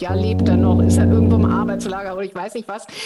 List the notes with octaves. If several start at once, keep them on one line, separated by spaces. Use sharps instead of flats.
F#2
A#1